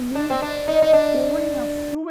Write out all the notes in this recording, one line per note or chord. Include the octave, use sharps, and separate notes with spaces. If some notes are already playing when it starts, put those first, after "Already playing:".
D4
C4
D4
D#4
D#4
D4